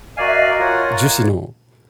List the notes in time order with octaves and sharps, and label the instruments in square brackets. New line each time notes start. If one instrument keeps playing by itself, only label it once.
[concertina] F#4 A#4 D5 F5 G#5 [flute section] D#5
[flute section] E5
D#5
[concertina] F4 A#4 C#5 F#5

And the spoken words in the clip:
樹脂の